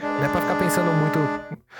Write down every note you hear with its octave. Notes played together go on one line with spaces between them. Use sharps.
G#3 D4